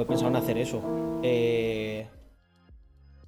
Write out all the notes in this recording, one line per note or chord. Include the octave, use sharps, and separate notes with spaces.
D2 C3 E3 A#3 E4
E3 A#3 E4